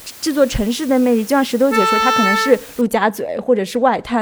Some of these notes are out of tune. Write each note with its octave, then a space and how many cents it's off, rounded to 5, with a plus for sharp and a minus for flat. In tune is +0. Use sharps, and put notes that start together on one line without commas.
A4 +10